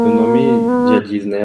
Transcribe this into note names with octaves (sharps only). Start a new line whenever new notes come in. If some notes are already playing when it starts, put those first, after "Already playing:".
Already playing: A#3
B3